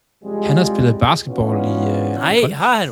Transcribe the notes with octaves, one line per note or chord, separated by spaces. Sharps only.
C2 F2 F3 G3 G#3
B2 E3 C#4 D4 F4 F#4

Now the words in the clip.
han har spillet basketball i... Øh, nej, i har han?